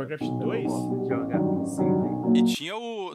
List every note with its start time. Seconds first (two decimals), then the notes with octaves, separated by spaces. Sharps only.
0.20 B1
0.42 B2 G3
0.65 B1
0.88 B2 G3
1.10 A1
1.32 G2 D#3 F#3
1.56 A1
1.78 G2 D#3 F#3
2.01 B1
2.23 A#2 F#3 A#3